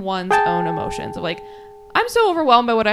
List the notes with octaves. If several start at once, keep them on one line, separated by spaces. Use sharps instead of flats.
G#4 G5 A5